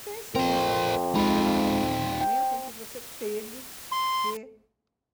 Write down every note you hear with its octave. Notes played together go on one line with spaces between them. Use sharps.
F2 C4 A#4 C5
C2 G#3 D#4 F4 B5
G5
C6